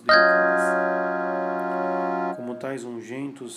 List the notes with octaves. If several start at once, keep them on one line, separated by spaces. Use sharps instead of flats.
F#3 C#4 F4 D#5 F6 G6 G#6